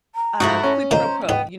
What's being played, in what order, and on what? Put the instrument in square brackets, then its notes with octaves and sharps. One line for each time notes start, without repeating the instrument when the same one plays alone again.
[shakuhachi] A#5
[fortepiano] G#2 [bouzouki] A3 E4 F#4
[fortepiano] C#4
[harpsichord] A#2 D#3 G#3 [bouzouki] C5 [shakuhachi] A#5
[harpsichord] G#2 [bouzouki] B3 [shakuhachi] G5